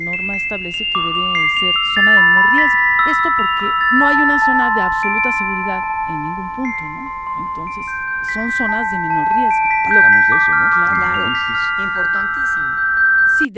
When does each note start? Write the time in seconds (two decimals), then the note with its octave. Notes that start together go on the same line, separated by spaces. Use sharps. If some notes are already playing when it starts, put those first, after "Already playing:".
Already playing: C7
0.13 E7
0.34 C7
0.55 F7
0.74 F7
0.95 D6
1.15 F7
1.35 C7
1.57 F7
1.76 E6
1.97 A6
2.17 B5
2.37 B5
2.58 B6
2.78 B6
2.99 E6
3.19 E6
3.39 F7
3.59 E6
3.81 A6
4.01 A5
4.21 A6
4.42 A5
4.62 C6
4.82 C6
5.03 D7
5.23 C6
5.43 C6
5.63 A5
5.83 A5
6.05 A5
6.25 C6
6.45 C6
6.65 C7
6.86 C6
7.06 C6
7.27 C6
7.47 C6
7.67 D7
7.88 G6
8.08 G6
8.29 B6
8.50 G6
8.69 A5
8.89 A5
9.10 A5
9.31 A5
9.51 D7
9.71 B6
9.91 G6
10.13 B6
10.32 D6
10.52 F6
10.73 D6
10.93 C7
11.14 F7
11.35 B6
11.55 F6
11.75 F6
11.95 G6
12.16 E6
12.37 G6
12.57 E6
12.78 G6
12.97 G6
13.18 G6